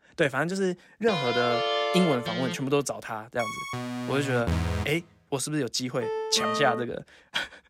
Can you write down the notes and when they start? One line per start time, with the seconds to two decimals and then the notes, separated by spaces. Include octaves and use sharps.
1.08 F4 B4
1.47 A4 D5
2.26 F3
3.39 C#6
3.73 B2
4.47 E2 G#2
6.00 A4
6.36 A3 D#5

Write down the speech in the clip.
对，反正就是任何的英文访问全部都找他这样子，我就觉得，哎，我是不是有机会抢下这个